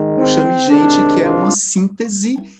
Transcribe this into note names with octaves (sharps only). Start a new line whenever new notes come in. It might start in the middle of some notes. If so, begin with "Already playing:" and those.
Already playing: D#3 G#3
C4
C3 D#3 G#3 C4 D4
D4 F4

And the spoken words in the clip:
no Chame Gente, que é uma síntese